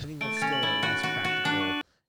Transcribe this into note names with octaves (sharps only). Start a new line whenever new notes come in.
A3 D7
C#4 A6
F#7
E4 A6
F#4 A6
F#4 F#6
C#7
F#4
E7
D4 F#6
C#6